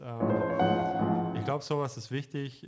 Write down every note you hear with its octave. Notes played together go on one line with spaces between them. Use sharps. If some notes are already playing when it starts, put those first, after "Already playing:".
A1 G#2 F3 C#5
C5
C5
C#5
A1 G#2 F3 F#5
F#5
A1 G#2 F3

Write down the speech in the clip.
Ähm, ich glaube, sowas ist wichtig.